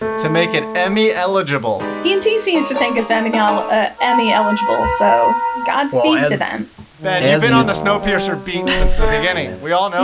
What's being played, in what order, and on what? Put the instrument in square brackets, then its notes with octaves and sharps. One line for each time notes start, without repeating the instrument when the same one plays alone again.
[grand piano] A3
[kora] G#3 B3 G4 [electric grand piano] D#4 B4 D5
[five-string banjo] G#3 A#4 C#5 D#5
A#4 C#5 D5
A#3 G#4
A3 D#4
E4 A#4 E5 F#5
E3 A3 C#4 D#4 A4
[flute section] B4 A#5 F6
[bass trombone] D#3
D#2
G3
F#3
A3
F#2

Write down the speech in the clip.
to make it Emmy eligible. TNT seems to think it's Emmy, uh, Emmy eligible, so Godspeed well, as, to them. Ben, you've been you, on the Snowpiercer beat since the beginning. We all know.